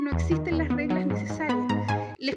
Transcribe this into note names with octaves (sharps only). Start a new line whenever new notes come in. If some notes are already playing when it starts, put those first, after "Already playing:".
Already playing: C#6
E2
D#3
E2
B3
F#3
G#2
G#2
B3 B5
G#2 A#5
G#2 G#5